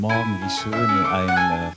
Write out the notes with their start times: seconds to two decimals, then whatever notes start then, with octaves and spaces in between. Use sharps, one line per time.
0.09 E4 G#5
0.25 E4
0.41 C#4
0.57 A3
0.72 C#4 E5
0.89 C#4
1.04 A3 D6
1.21 C#4
1.28 F#5
1.36 A4 G#5
1.51 D4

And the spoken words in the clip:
Morgen, wie schön, in einen äh,